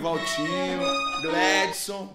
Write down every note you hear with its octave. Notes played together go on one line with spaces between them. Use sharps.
E5 C#6 A#6
C#4
D#6
D#4 A#4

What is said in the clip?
Valtinho, Gladson.